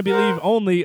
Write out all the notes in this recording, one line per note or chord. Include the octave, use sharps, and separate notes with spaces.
A#4 C5 F#5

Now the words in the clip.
believe only